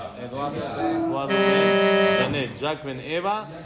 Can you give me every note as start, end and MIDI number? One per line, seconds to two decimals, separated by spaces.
0.80 1.13 64
1.29 2.23 54
1.29 2.34 55
1.29 2.23 75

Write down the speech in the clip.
Eduardo Ben. Janet, Jack Ben Eva,